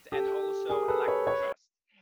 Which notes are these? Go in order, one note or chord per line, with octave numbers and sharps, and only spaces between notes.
G4 A4
G#4 A#4
A4 B4
B4 C#5
B4 C#5